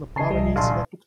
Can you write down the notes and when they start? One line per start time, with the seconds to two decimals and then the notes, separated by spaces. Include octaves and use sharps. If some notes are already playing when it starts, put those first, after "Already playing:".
0.16 C#3 D#5 G#5 A5 C7
0.31 C2 G3 D#5 E5
0.56 A#1 F5 A5 C6